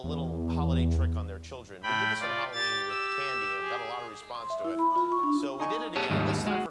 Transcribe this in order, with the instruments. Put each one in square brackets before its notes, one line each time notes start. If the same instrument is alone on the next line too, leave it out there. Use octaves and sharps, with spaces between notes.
[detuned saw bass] E2
[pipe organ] A2 G5 B5
F4 D5
[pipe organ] G4 [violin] A6
[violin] E6
G#4
[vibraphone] C6
E5
E4
B5
F4
C#6
D4
[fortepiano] D#4 G#5 C#6
[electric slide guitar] G4 G#4 C#5 [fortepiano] A5
[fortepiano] A#1 D#2 [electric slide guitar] G#2 D#3 G3
[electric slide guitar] G#3 [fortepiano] F#4 F#5